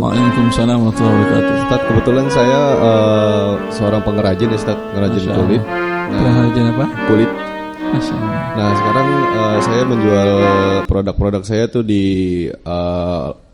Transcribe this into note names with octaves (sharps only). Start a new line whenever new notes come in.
F#3 A3 C4 C#4 C5
D#3 F#3 B3 C#4 C#5
E3 G3 C4
B3 B4
D#3 G3 A#3 C4 A#4
A3 A4
G3 A3 A#3 D4 A4
E3 G#3 A3 B3 D4 A4
E3 A3 C#4
F3 F4
D#3 G3 C4 D#4
D#3 G3 A#3 C#4 D4
D#4
F#3 B3 D4 D#4
E3 E4
D3 F3 G3 C4 F4
F3 F#3 G#3 C4 F#4
G3 G4
F3 G3 A#3 C#4 F4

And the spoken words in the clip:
Waalaikumsalam warahmatullahi wabarakatuh. Ustaz, kebetulan saya uh, seorang pengrajin ya Ustaz, pengrajin Masya kulit. Allah. Nah, pengrajin apa? Kulit. Masya Allah. Nah, sekarang uh, saya menjual produk-produk saya tuh di uh,